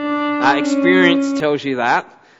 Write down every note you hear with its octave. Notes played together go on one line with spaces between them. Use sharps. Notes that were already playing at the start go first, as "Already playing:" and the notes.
Already playing: D4
C#4